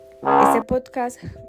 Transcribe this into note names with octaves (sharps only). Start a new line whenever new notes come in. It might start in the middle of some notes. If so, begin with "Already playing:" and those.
C#2